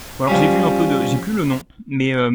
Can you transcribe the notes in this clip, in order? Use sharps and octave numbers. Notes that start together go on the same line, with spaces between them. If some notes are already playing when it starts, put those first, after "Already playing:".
F3 G3 C#4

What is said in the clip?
Bon, alors j'ai vu un peu de, j'ai plus le nom, mais